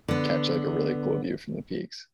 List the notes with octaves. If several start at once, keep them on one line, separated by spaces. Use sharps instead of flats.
D3 B3